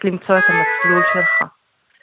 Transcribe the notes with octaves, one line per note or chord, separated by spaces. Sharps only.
G#4
A4
B4
C#5
D#5
E5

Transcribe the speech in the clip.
למצוא את המסלול שלך.